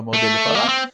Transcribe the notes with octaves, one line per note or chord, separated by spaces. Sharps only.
A3
A#3
C4